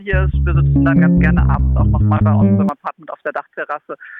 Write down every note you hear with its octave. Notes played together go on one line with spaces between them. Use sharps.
C#2
C#2
C#3
C#4
F3
C2
C2
C2
G#2
G#2
G#2
G3